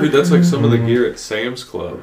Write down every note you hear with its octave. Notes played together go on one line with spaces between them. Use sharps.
F3
A#2